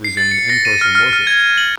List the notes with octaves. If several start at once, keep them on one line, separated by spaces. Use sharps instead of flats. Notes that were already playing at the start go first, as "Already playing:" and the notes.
C7
A6
C#7
A#6
D#7
F6
F6
F6
G#6
D#7
F#7